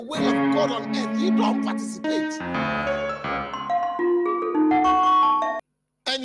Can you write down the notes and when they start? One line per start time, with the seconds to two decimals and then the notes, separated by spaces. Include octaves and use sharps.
0.14 C#3 A#3
0.82 A3 C#4
2.04 D#4
2.40 F2
2.54 D2
2.87 C#5
3.09 E6
3.24 C#2
3.54 C6
3.70 F5
3.83 C6
3.99 F4
4.26 G#4
4.42 A4
4.55 D#4
4.71 F#5
4.84 C#6
5.03 C#6
5.23 A5
5.42 E5